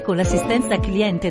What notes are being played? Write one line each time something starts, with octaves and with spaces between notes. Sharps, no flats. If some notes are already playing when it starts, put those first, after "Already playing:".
F3
F4
C#4
A3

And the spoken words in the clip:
con l'assistenza cliente